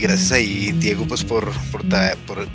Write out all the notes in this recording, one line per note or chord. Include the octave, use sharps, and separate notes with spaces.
F#3
F2
A2
E3
F3
D#3
G2
C2
F#3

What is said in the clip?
gracias ahí, Diego, pues por, por, por